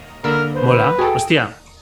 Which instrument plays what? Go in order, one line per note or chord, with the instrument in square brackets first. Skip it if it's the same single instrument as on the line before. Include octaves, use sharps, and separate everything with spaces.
[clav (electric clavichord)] D3 A#3 [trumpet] A#4 [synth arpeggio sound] B5 E6
[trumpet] B4 [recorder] C5
[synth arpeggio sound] F#4 A4 [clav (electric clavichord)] G#4 [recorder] G5